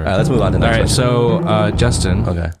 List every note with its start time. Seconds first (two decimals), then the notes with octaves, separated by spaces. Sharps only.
0.18 D3 E3 F3
0.34 A#1 G#2 D3
0.97 C#3
1.28 E3 F3
1.71 E1 A#1 E2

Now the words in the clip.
All right, let's move on to the next right. question. So, uh, Justin, Okay.